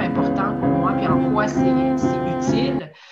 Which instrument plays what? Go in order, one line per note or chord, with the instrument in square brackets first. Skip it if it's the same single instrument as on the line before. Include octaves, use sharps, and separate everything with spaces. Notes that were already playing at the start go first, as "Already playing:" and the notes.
Already playing: [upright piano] C#2 C#3 E3 G#3 C#4 [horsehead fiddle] B3
[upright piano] C#2 C#3 E3 G#3 C#4
[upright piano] C#2 C#3 E3 G#3 C#4 [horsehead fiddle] C4
[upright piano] D2 C3 F3
[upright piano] D2 C3 F3 [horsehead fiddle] C4
[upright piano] D2 C3 F3 [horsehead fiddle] C4
[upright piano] D2 C3 F3 [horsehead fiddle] C#4